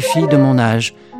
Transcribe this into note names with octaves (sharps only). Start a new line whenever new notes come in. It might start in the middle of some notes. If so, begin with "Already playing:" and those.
C5
A#5
E5
G4
D5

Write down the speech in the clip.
filles de mon âge.